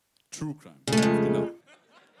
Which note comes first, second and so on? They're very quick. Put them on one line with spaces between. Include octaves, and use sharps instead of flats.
C#3 A3 G#3 F2